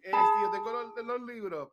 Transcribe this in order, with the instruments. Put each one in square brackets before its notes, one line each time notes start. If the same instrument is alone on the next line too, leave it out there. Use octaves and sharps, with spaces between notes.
[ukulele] G#4 A5 B5